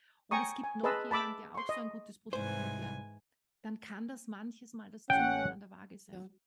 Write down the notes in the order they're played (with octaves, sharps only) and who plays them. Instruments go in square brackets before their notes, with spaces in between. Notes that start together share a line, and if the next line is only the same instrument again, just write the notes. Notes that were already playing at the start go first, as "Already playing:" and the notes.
[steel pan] G5 G#5 A#5 C#6 D#6
G#5
G#4 B4 D#5 A5 C6 E6
A5 B5 D6 E6
C6 C#6
D#5
[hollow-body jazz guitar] C2 C5 [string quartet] G#2 E3 G#5
[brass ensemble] A1 C#4 F#5 [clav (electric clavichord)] G5